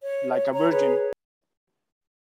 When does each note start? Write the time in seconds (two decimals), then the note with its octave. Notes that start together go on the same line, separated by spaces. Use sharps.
0.02 C#5
0.34 C#5
0.53 C#5 A#5
0.70 G#4 B4 C#5